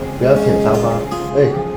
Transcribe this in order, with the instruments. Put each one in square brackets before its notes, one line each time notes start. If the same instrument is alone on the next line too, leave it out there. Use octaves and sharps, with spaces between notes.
[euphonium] G#3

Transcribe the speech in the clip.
不要舔沙发，哎、